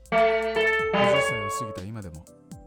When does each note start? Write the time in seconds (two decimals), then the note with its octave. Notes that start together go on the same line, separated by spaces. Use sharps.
0.12 A3
0.56 A4
0.93 G3
1.13 C#5